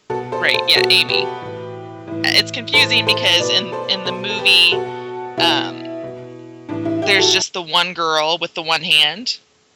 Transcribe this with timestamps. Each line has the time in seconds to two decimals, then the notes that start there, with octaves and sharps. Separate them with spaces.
0.10 B2 F#4 A4
0.32 A4 C5
0.54 A4 C5
0.76 B2 F#4 A4
1.09 G4 B4
1.42 A2 E3
2.08 A2 E3
2.74 A2 E3 A4 C5
3.07 A4 C5
3.39 B2 B4 D5
3.72 A4 C5
4.05 B2 A4 C5
4.30 A4
4.38 G4 B4
4.72 B2 F#4 A4
5.37 B2 E4
6.03 B2
6.69 A2 E3 D4
6.85 E4
7.02 E4 G4
7.18 F#4 A4